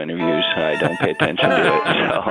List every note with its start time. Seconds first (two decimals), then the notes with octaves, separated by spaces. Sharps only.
0.20 A3 B4 E5 A5
1.38 F4 G#4 C5 E5
1.67 G#3 D4 C6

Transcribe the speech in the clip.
interviews, I don't pay attention to it. So